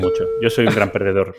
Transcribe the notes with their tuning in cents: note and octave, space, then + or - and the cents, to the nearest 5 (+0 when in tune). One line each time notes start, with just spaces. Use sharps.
A4 +35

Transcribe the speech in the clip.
mucho. Yo soy un gran perdedor.